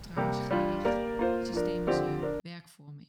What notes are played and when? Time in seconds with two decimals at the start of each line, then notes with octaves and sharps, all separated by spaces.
0.17 C3 G3 A#3 G4
0.51 G3 D4 F4
0.85 A#3 G4 A#4 D5
1.19 A#3 F4 C5
1.54 F3 D4 A#4
1.87 D3 F3 C4 G4 D5
2.22 D4 A#4